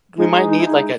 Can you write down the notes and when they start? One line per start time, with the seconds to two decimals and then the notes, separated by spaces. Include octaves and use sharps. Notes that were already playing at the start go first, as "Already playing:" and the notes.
0.19 G#3 D#4
0.50 D#4
0.58 E4
0.65 D#4